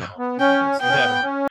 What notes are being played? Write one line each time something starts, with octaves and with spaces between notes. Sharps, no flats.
B3
C#4 G5
B3 G5
C#4
B3
C#4